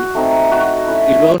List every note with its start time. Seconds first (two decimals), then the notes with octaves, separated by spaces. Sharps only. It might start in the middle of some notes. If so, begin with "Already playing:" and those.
Already playing: F#4
0.15 A3 C4 D#4
0.51 F#4
0.87 A3 C#4 E4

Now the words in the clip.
Y luego